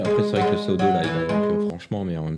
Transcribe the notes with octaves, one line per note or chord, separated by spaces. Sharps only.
G#3
F#3
G#3
F#3
E3
G#3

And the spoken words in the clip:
Après, c'est vrai que le CO2, là, il en manque euh, franchement, mais en même